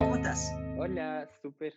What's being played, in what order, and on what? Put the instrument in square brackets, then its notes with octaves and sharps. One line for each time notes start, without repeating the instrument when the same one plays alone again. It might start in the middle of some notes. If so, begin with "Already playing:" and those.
[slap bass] D#2 G#2 B2 [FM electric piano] C4 [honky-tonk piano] A4 D#5 A5